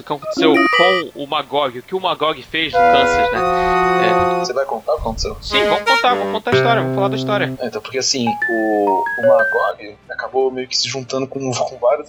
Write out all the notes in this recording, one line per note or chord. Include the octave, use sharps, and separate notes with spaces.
D#5
C#4 E4 F4
D#6 A#6 D7
B4 D6 B6 F#7
E2 B4 F5
F3 F#4 D#6
G#3
A#4
G2
C3
G#5
A6
A#5
G#6
C#5
G6